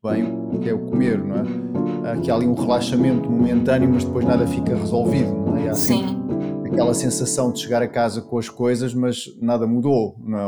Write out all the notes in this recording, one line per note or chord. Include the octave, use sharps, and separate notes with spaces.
A#2 F#3 A#3 C#4 E4
B2 F#3 A3
D3 G3 C4 E4
A#2 F#3 B3
D3 F#3 A#3 D4 F4
F2 C#3 E3
B2 G3 A#3 C#4 E4
C#3 E3 G#3
E2 B2 F#3 A#3
F#2 C#3 F#3 B3
E2 C#3 F3 G#3 C#4
G#2 F3 A3
G2 E3 A3 C#4
F2 C#3 F3 A3 D4
B2 G3 C4
D3 G3 C4 E4
D3 F#3 A3 C#4 E4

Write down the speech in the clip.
bem, o que é o comer, não é? Uh, que há ali um relaxamento momentâneo, mas depois nada fica resolvido, não é? E há Sim. aquela sensação de chegar a casa com as coisas, mas nada mudou, não é?